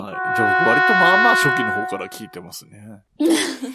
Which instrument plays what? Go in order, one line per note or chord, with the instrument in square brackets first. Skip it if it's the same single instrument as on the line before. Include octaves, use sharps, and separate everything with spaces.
[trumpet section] F4 F#4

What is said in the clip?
はい。じゃあ僕割とまあまあ初期の方から聞いてますね。